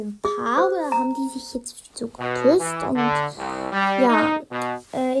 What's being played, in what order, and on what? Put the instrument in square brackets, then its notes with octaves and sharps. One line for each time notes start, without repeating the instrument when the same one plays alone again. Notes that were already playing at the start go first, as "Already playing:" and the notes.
[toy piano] G#4
C5
A#5
[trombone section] B2
E3
D3
C2
G3
D#4
B2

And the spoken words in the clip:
ein Paar oder haben die sich jetzt so geküsst? Und ja, äh,